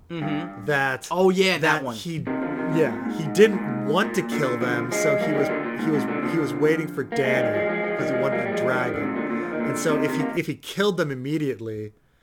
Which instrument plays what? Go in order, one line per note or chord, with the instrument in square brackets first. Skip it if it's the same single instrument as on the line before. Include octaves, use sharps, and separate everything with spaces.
[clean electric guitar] G2
C3 D#3
D3 F3
C3 D#3
G#2 C3
A#2
G#2
G#2
G#2
A#2
G#2
A#2
A#2 D3
D3 F3
F3 G#3
G3 A#3
G#3
D#3 G3
A#2 D3
A#2
G#2
G#2 C3
A#2 D3
D3 F3
A#3
G#3
D#3 G3
F3 G#3
F3 G#3
F3 G#3
D#3 G3
F3 G#3
G3 A#3
G3
F3 G#3
D#3 G3
F3
D#3
D3
G#2 C3
A#2 D3
A#2 D3
F3
D#3
A#2 D3
C3 D#3
C3 D#3
A#3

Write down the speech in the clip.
Mm-hmm. That oh yeah, that, that one. He yeah he didn't want to kill them, so he was he was he was waiting for Dany because he wanted a dragon, and so if he if he killed them immediately,